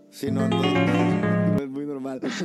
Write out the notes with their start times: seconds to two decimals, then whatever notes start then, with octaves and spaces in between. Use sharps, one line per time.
0.27 A2 F3 A3
0.39 A3
0.52 F4 G#4
0.63 D4 F#4
0.75 A2 F3 C#4 F4
0.87 B3 D4
0.94 F4
0.99 D4 F#4
1.11 G#3
1.23 A2 F3 G#3